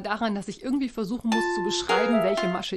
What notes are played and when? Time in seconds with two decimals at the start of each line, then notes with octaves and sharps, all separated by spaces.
1.32 F4 A5
1.89 G#4 A#4 B4 F5
2.13 E5
2.37 F4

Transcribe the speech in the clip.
daran, dass ich irgendwie versuchen muss zu beschreiben, welche Masche